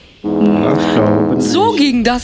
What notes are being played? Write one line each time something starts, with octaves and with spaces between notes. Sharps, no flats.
E2 G#2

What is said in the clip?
Immer? Ich glaube nicht. So ging das.